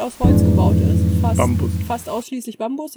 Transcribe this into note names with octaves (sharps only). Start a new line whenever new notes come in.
F2 G#2 E3 D4